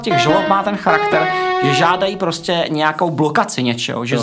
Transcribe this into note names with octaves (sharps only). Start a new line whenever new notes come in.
F4
D#4
G#4
F#4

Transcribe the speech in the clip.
těch žalob má ten charakter, že žádají prostě nějakou blokaci něčeho, že jo.